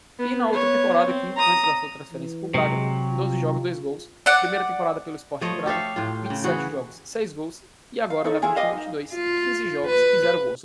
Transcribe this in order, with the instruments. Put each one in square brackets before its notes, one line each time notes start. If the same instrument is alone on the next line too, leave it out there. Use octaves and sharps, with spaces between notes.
[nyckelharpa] B3
B3 C#5
C4
A#5 D#6
[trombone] E3
[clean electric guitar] C3 F#3 [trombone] G#3
[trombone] F4
[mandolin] D5 F#5
[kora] F3 A3 C#5 D#5
G4 A4 E5 F5
A2 F4
C#3 G5
E3 F#4 G#4
[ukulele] F5
D#4 A4 C#5
E4 F4 G#4 E5
G4 D#5 F5
D#4
[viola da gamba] F4
B4